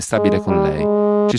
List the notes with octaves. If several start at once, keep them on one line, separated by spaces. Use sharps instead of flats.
G#3
G3
G#3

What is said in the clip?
stabile con lei. Ci